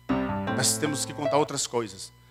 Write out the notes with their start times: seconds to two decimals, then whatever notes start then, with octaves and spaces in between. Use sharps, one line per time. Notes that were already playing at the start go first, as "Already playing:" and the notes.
0.09 C2 C3 G3
0.29 G2
0.47 A2 C4
0.86 C4
1.25 E5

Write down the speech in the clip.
Nós temos que contar outras coisas.